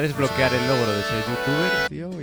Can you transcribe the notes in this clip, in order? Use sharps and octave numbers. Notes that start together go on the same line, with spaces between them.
A3 D4 A4
A3 C#4 F#4 B4 F#5